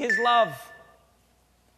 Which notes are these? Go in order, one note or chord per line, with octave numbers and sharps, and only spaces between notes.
A6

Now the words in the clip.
his love.